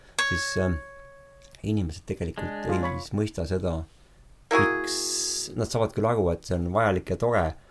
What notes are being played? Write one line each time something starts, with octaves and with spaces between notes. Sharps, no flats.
C#5
G#3 D4
F4
C#5 B5
A#3 E4 F#4 G#4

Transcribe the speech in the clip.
siis äh, inimesed tegelikult ei mõista seda, miks, nad saavad küll aru, et see on vajalik ja tore,